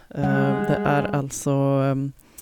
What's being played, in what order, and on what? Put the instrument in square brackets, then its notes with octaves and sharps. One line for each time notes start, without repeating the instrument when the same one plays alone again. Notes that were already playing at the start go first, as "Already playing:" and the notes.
[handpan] G3 F#5 [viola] G#3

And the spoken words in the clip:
Eh, det är alltså eh,